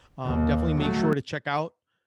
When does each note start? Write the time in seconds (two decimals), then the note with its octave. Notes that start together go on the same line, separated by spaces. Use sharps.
0.24 D#2
0.78 F#3 A3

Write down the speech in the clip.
Um, definitely make sure to check out